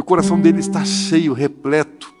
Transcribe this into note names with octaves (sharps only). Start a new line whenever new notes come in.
G3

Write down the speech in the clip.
o coração dele está cheio, repleto,